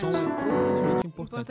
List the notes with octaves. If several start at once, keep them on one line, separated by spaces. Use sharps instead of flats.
F#4
E4
D4
C#4
G2 D3 F#3 B3
D3 F#3